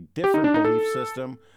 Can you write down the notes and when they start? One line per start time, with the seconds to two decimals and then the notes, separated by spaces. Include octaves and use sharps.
0.24 G4
0.34 D#4
0.44 D4
0.54 D#4
0.65 A4